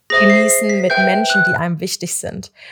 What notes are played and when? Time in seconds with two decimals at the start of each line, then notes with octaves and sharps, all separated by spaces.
0.10 G#4 C5 E5 A#6
0.30 C7
0.51 C7
0.69 B6
0.90 B4 E5 G5 G6
1.30 F#6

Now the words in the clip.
genießen mit Menschen, die einem wichtig sind.